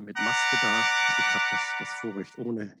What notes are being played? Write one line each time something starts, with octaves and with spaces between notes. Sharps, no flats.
D5 F#5 A#5 B5 D6